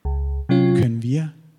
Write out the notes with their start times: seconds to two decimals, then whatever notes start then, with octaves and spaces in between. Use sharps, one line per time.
0.05 C#2
0.49 C3 F#3 C#4 F4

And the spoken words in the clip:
können wir